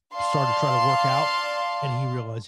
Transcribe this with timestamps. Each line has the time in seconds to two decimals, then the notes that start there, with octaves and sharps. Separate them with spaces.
0.16 D5 F5 A5 C6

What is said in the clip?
started to try to work out, and he realized